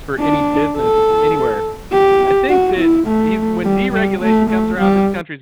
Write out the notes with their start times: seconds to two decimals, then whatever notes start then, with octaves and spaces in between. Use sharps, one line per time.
0.20 D4
0.77 A4
1.92 G4
2.50 F#4
2.79 E4
3.07 A3
3.64 G3
3.93 G3
4.22 A3
4.50 A3
4.78 G3